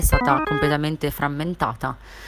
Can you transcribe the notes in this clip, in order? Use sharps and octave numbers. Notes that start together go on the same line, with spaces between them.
C5
B3
D4
D#4
G#4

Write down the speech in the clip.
stata completamente frammentata.